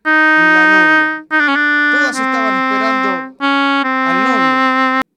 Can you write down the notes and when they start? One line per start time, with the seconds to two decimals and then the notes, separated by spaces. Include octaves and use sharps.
0.06 D#4
1.32 D#4
1.40 D4
1.48 C#4
1.56 D4
2.16 C4
3.42 C#4
3.84 C4